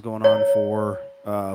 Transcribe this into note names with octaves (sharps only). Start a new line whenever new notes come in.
C#5